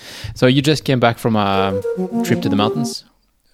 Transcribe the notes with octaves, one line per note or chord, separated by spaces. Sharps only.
A#4
B4
A#4
F#3
A#3
F3
C#4
G4
A#3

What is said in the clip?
So you just came back from a trip to the mountains.